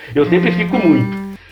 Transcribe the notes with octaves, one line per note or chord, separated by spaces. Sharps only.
F3
G3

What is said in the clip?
Eu sempre fico muito.